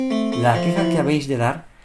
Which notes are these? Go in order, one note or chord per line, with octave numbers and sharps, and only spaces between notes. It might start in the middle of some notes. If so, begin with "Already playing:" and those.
Already playing: C4
A3
A3
F3
E3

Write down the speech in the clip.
La queja que habéis de dar